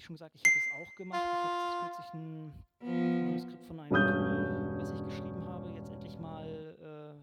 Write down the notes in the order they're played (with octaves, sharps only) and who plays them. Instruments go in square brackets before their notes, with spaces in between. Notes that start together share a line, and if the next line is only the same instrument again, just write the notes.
[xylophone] C7
[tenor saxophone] F4
[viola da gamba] F3 B3
[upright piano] E1 G2 C#4 D#6 G6